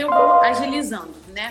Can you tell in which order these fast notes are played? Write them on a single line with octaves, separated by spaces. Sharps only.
C6 F5 D#5 B4